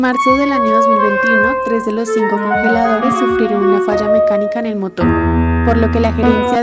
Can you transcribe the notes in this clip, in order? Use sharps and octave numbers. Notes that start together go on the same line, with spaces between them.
C#6
C#5
C5
A4
A#5
G#3
F#5
F#3
G#4
A#3
F#4
A#3
F#4
D#5
E2
B3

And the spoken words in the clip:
marzo del año 2021, tres de los cinco congeladores sufrieron una falla mecánica en el motor, por lo que la gerencia